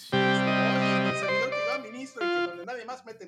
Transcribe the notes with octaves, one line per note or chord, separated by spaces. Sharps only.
C3 G3 G4
D#5
D#5
D#5
D5
C5
D5
F4